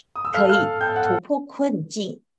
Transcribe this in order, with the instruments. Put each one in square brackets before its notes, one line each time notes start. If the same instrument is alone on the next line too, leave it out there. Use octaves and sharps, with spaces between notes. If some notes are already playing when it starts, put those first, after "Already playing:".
[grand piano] D#6
E6
[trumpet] A4 [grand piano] F5 F6
[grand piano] F5 F6
[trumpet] A4 [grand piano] G5 G6
[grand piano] F#5 F#6